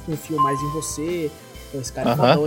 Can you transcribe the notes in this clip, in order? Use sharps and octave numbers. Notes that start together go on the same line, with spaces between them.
C6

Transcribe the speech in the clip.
confiam mais em você. Então esse cara uhum.